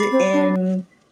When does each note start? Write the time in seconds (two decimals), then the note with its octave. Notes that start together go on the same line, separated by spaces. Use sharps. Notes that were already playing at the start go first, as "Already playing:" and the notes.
Already playing: B5 D6 A6 C7
0.11 C4
0.33 D4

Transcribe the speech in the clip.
in